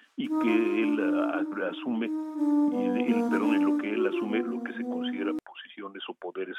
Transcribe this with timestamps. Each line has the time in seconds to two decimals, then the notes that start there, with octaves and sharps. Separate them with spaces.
0.24 D4
0.28 D#4
0.46 F4
0.59 D#4
0.63 F4
0.81 D4
0.99 D4
1.33 D#4
1.68 D#4
2.01 D#4
2.37 D4
2.71 B3
3.06 A#3
3.30 D#4
3.40 D4
3.93 F#4
4.10 F4
4.27 B3
4.44 A#3
4.79 B3
5.14 D#4